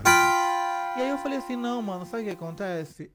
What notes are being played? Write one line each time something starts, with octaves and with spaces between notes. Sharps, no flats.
F4 G5 B5